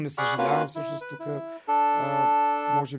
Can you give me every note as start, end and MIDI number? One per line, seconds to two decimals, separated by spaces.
0.18 0.34 68
0.18 0.34 74
0.18 0.34 78
0.18 0.34 83
0.18 0.34 85
0.18 0.34 89
0.38 0.63 58
0.38 0.63 61
0.38 0.63 65
0.38 0.63 66
0.38 0.63 71
0.76 0.97 64
1.01 1.16 71
1.20 1.56 64
1.68 2.79 62
1.68 2.79 69